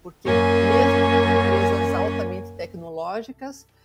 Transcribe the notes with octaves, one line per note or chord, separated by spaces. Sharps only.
F#2 A#3 C#4 G#5